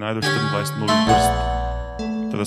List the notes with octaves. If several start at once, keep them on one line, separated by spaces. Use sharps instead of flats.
D3 C#4 G4 G#5
A3 E5 C6
A#1 E2 F#5
A3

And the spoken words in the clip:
najdel 24 novih vrst. Teda